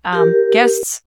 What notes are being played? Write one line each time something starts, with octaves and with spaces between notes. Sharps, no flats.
G4 A#4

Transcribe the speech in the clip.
Um, guests